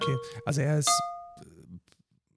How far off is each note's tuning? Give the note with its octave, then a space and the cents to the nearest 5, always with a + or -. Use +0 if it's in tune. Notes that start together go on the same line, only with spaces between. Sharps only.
A#4 +10 C#6 +0
F5 +0 D#6 -25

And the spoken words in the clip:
Okay, also er ist äh,